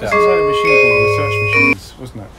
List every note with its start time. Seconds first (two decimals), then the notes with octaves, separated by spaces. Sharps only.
0.12 G#4 D#5 C#6 D6 C7
0.65 G#4 C5 D5 C#7 D#7
0.91 G#2
1.53 B3 C#4 A#4 D7